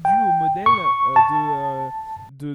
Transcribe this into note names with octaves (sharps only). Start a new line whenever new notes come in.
G5
C#6
A5